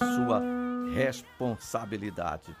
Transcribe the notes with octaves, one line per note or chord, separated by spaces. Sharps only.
B3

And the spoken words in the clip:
sua responsabilidade.